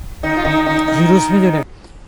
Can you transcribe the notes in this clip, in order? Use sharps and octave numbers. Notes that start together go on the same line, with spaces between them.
D#3 D#4
F4
D#3 D#4
D#3 D#4
D#3 D#4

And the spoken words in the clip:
زیروس می‌دونه